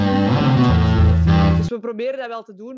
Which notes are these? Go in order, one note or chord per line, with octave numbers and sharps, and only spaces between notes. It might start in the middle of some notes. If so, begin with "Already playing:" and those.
Already playing: G2 A3
C4
D3
A3
C3
B2
E2 A2
E2
G2 E3